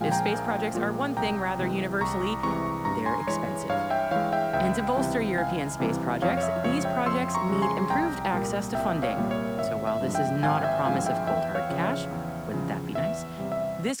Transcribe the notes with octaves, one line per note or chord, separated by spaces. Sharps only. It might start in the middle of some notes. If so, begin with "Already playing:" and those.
Already playing: A#1 A#2 F3 G#3 F5 G5 G#5
G5 A#5
A#1
A#2 F3 G#3
C2 G5 A#5
C3 E3 G#3
C2 A#5 C#6
C3 E3 G#3 A#5 C#6
G2 A#5 C#6
G#5 C6
E3 G#3 C#5
G2 C#5 F5
E5 G5
E3 G#3 C#5 F5
E5 G5
C#2 E5 G5
C3 E3 G3
C#2 F5 G#5
C3 E3 G3
F2 C#5 F5
C#5
E5
C#3 F3 G#3 C#5 F5
E5 G5
F2 C6 E6
A#5 C#6
C#3 F3 G#3
G#5 C6
C2 G5 A#5
A#2 G3 A#3
C2 E5 G5
C#5 F5
A#2 G3 A#3
C#5
G#1 E5
E5
G2 F3 G#3
E5 G5
G#1 F5 G#5
E5 G5
G2 F3 G#3 F5 G#5
E5 G5
E2 E5 G5
C#5 F5
C#3 F3
E5
E2
C#3 F3
E2 E5
C3 G3
E5